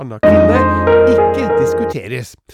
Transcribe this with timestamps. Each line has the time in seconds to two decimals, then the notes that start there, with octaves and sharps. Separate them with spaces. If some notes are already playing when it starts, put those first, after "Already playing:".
0.23 F2 D#3 G#3 D4 D#5
0.55 C5
0.87 A#4
1.18 G#4
1.50 A#4